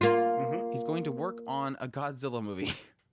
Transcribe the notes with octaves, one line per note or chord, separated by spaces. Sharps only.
A#3 F4